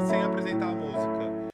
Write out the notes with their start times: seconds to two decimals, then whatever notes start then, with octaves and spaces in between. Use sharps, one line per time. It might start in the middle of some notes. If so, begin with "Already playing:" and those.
Already playing: A2 F#3
0.09 A3 C#4 E4
0.51 A2
0.93 A3 C#4 E4